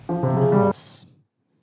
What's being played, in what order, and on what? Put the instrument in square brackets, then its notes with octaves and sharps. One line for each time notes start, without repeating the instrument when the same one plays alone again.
[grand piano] F3
C3
C#3
G3